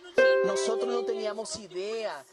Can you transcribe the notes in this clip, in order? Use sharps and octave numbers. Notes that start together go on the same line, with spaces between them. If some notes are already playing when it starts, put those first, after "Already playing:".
G4 C5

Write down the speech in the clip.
Nosotros no teníamos idea